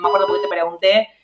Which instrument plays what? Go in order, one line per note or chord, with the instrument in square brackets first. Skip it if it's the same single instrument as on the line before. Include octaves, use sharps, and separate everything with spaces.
[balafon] G#4 [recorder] B5
[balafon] G#4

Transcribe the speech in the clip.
me acuerdo por qué te pregunté,